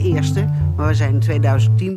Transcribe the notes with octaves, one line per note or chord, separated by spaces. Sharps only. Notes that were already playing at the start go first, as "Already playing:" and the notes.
Already playing: G2
D3 C4
D3
F2
A2
A2
A2
A2